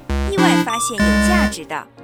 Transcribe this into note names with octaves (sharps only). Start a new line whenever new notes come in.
C#2
F3 D4 E4
D6
C2 G#3 A6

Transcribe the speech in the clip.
意外发现有价值的